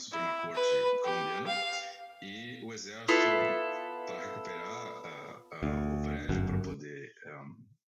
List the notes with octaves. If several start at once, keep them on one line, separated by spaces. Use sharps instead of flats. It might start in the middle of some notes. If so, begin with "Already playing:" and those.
E4
B4
G4
F5
B3 E4 F4 A4
D2
G1 F#2